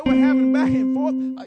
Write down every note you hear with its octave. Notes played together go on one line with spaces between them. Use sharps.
C4